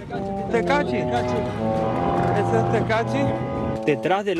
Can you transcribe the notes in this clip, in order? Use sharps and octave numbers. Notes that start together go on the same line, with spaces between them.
G3
F3
B2
A2
F2
A2
A2